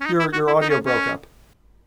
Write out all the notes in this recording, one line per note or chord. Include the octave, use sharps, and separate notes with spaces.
C#4
D#4
E4
F#4
E4
D#4
C#4
C#4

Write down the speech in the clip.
Your your audio broke up.